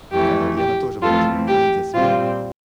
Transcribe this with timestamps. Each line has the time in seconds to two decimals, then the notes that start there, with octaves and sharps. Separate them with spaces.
0.11 F2 E3 A3 G4
0.57 G4
1.02 F2 E3 A3 C4 F4 A4
1.47 G4
1.93 A#2 G3 C4 F4